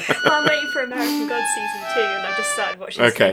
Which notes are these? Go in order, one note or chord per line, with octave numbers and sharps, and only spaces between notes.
F#6
D4
G#5 A5
E5 G5
D5